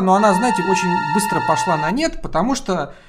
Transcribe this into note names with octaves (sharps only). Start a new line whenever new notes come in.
A5 A#5 F6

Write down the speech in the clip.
но она, знаете, очень быстро пошла на нет, потому что,